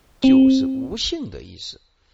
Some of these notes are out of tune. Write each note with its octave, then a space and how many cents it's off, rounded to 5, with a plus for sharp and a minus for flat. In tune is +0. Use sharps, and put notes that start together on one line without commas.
C4 +20